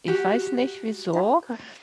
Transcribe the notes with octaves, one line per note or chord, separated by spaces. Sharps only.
F#4 G4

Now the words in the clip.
Ich weiß nicht wieso. Danke.